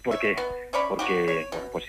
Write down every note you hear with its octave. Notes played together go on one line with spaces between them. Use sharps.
C#5 E5
B3
C#4 C#5 D5 B5
F#3 F#4 G4
C#5
B2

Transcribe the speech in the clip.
porque porque bueno pues